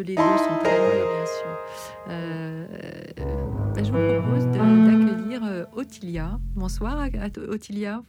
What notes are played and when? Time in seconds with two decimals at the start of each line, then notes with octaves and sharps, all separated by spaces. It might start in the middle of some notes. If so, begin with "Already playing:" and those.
0.17 D#4 E4 A5 C6
0.65 G#4 A#4 C5 D#5 A#5
3.18 C#2
3.50 G#1
3.92 E3
4.23 B2
4.59 A3
6.15 F1